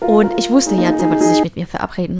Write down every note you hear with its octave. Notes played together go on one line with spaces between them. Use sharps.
F4 A#4
F4 A#4
D#4 G#4
A#3 D#4
D#4 G#4
D#4 G#4
D#4 G#4
D#4 G#4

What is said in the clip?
Und ich wusste ja, der wollte sich mit mir verabreden.